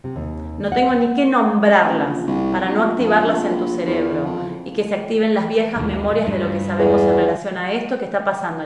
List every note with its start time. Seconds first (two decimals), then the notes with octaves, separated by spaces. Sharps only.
0.04 C3
0.16 D#2
0.72 F#5
1.86 A1
2.06 A#1
2.27 C2
2.66 A#1
2.99 F2
3.26 A#1
3.87 E2
4.26 F2
5.76 A#1 D#2
6.27 G2
6.79 E2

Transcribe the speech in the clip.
No tengo ni que nombrarlas para no activarlas en tu cerebro y que se activen las viejas memorias de lo que sabemos en relación a esto que está pasando a